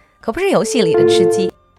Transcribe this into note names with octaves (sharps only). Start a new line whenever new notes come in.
A4
A2 F4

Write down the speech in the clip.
可不是游戏里的吃鸡，